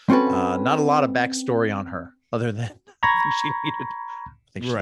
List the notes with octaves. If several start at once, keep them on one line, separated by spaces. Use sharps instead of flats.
C4 C#4 F#4 A4 B4
A#5 B5 C#6 G#6 A#6